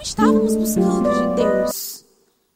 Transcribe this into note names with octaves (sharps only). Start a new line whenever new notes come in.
A3 D4
G#3
F#3 F4 G4
B3 D5
B4 D#5